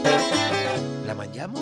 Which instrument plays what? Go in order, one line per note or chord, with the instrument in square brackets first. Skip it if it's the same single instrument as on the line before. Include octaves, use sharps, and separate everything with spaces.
[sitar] C#3 C4 A#4
C4 E4
C4 D4 E4
C3 D#4 G4
B2